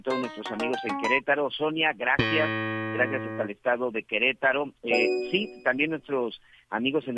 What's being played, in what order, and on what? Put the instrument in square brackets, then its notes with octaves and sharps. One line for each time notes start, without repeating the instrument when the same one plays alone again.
[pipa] C5
D#4
F#3
D#3
G5
C#4
B5
[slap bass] A2
[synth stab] B3 D4 F#4 D#7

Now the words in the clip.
todos nuestros amigos en Querétaro. Sonia, gracias gracias hasta el estado de Querétaro. Eh, sí, también nuestros amigos en